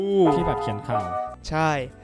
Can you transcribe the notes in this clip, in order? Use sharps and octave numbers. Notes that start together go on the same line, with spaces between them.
G#4 F5 F#5 A5 B5 D#6
D#5 F#5 D6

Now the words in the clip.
ที่แบบเขียนข่าวใช่